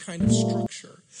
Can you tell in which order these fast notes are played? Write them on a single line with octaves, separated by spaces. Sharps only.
G3 A3 A#2 A#3